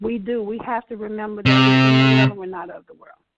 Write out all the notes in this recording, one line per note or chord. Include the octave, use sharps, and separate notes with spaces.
C3